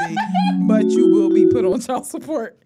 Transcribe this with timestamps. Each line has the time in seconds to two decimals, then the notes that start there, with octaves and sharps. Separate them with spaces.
0.10 G#3
0.26 F#3
0.44 C#4
0.61 A3
0.79 F#4
0.96 E4
1.13 E4
1.31 F#4
1.48 F#4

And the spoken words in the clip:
be, but you will be put on child support.